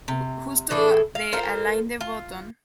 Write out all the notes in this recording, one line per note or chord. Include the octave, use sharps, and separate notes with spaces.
C3
A2 E3 G#4 A4
F5
F4 A4 A#4 C5
F4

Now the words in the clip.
justo de Alain de Botton